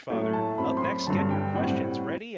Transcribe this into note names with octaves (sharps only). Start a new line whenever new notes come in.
A2 F#3 A3
A5
F#2 F#3 C4 B5
C6
B5
G2 D3 F#3 A5
G5
A2 G3 C4 F#5